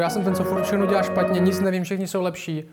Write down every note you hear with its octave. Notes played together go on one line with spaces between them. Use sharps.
A#3 F#5
F#2
C#5
F#3
D#5
F#2
A#3 C#5
D#5
F#2 C#5
F#3 D#5
F#2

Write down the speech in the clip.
Já jsem ten, co furt dělá špatně, nic nevím, všichni jsou lepší.